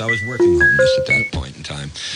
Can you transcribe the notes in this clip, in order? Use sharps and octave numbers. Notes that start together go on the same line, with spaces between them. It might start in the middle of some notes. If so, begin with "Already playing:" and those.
B6
F4
G#6
C5
C#7